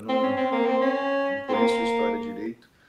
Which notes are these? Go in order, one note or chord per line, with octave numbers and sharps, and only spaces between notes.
C4
C#4
C4
A#3
C4
C#4
C4
A#3